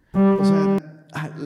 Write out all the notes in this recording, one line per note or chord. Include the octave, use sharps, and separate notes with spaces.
G3
G3